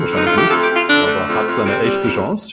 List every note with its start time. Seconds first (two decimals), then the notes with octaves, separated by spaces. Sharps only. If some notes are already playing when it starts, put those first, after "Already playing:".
Already playing: F2
0.11 D3 D#4
0.27 A3 F4
0.38 G4
0.49 F2 A4
0.62 G4
0.68 F2
0.75 F4
0.88 D3 D4
1.07 A3
1.27 F2
1.46 F2
1.65 C3 C4
1.84 G3
2.04 F2